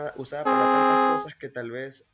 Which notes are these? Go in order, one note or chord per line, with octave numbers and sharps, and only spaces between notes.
C4 G#4